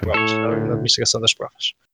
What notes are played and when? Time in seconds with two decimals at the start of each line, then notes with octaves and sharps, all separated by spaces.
0.14 A2 A4 C#5
0.51 D2